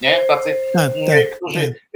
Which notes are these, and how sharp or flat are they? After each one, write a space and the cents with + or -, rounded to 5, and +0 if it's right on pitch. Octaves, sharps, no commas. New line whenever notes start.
C5 +15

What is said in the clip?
nie? Tacy, Tak, y, tak, którzy